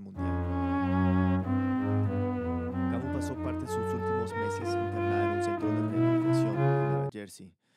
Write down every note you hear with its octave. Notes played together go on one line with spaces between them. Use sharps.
F2 C#4
C#4
F#2
G2 C4
G#2
G2 B3
F2
F#2 C4
F2 D4
F2 D#4
F#2 A4
A4
G2 A#4
F4
F4
A2 D#4
B2 E4
C3 E4
C#3 F4